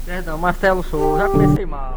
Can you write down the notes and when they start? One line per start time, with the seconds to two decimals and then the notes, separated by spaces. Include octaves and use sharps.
0.96 G4
1.34 B1 D3 F#3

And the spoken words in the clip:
Perdão, Marcelo Souza. Já comecei mal.